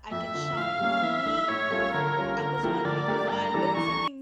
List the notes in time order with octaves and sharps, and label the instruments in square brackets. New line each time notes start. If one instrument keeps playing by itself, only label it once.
[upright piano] F2 [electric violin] E5
[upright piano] D3 F3
[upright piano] A2 [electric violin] F5
[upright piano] G3 A#3 C#4
[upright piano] E3 [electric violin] E5
[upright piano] A3 E4
[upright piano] A2 [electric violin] C#5
[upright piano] G3 C#4 F4 A4
[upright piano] D3 [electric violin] A#4
[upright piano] G3 C#4 F4 C#5
[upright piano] D3 [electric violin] A#4
[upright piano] F3 A3 E4 G4
[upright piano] D3 [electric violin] D5
[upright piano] A3 D4 G4 A#4
[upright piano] G2 [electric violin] A#5
[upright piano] E3 G3 D4 A4
[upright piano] E3 [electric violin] C#6